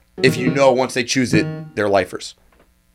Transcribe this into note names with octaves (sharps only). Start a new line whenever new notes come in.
F#3
D#3
F#3
D#3
D#3